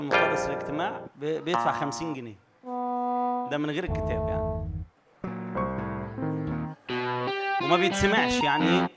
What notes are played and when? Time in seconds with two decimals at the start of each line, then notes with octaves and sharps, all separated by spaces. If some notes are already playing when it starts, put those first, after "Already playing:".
0.11 A#1 F2 G3 F4 G5
1.54 A#2
2.66 B3
3.88 G1 E2 D#3 A3
5.24 A#2 F#3
5.55 C2 C5 C#6
5.78 A2
6.18 D#3 C4
6.47 D#2 A#2
6.90 B2
7.27 G4
7.61 F4
7.91 G3
8.17 B3
8.41 A#5
8.60 F2